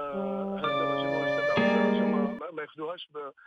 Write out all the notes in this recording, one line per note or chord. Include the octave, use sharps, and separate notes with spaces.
G3
C#3 D5 D6
G3 G#3 A#3 G#4